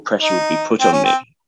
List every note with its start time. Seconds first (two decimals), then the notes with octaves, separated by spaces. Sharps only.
0.22 D#4
0.81 C4
0.93 C#4
1.05 C4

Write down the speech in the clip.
pressure would be put on me